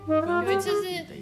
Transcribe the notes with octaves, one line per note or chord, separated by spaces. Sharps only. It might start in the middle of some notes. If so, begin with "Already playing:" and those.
D#4
E4
F4
G4
G#4